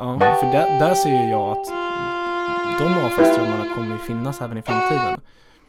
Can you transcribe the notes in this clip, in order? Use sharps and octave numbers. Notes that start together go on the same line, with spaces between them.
G4 B4 D#5 F#5 A5 C#6
F4
E4 G4 B4
F#4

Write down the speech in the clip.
Ja, mm. För där, där ser ju jag att de avfallsströmmarna kommer ju finnas även i framtiden.